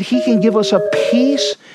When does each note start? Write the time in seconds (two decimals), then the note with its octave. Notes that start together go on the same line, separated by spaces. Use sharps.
0.14 F4 D#5
0.24 F4
0.34 F#4
0.45 F#4
0.60 G4
0.76 G#4 D#5
0.86 D5
0.91 A4
0.96 C#5
1.06 A#4 D5
1.17 A#4
1.27 A4
1.37 G#4 D5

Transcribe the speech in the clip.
He can give us a peace